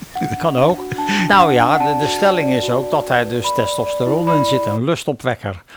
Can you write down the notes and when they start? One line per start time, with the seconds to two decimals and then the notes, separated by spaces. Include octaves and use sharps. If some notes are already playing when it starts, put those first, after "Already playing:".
0.15 D4 F#5
0.37 D4
0.56 D4
0.78 F#4
0.98 D4 A5
1.19 D4
1.39 D4 F#5
1.60 D4
1.75 F#5
1.80 D5 A5
2.01 F#4
2.21 D5
2.42 D5
2.63 F#4
2.84 D5
3.03 F#4
3.25 B4
3.44 D5 B5
3.65 D5
3.86 D5
4.06 E4
4.27 D5 B5
4.48 D5